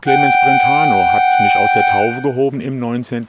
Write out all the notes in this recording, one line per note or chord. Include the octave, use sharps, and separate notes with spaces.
F#5 G5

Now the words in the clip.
Clemens Brentano hat mich aus der Taufe gehoben im 19.